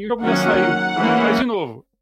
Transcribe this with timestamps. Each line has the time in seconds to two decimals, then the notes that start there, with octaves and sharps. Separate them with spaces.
0.23 D#3 F#3 A#3 C#4 F#5
0.99 E3 A#3 C#4